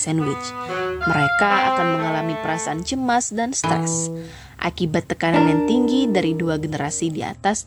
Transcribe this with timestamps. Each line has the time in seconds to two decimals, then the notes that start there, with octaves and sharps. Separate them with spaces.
0.20 B3
0.69 F#3
1.01 F5
1.49 C4
1.99 A3
3.64 E3
5.34 D4 A#4